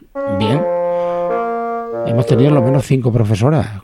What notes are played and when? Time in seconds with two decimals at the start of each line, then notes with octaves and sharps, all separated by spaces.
0.15 C#4
0.41 A4
0.54 F3
1.29 A#3
1.93 A#2
2.27 C2
2.50 F3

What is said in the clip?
bien. Hemos tenido lo menos cinco profesoras.